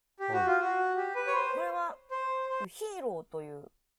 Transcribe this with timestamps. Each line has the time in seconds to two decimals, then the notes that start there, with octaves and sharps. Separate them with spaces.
0.20 G4
0.33 F#4
0.47 F4
0.60 F#4
0.96 G4
1.15 B4
1.27 C#5
1.35 C5
2.11 C5
2.49 C5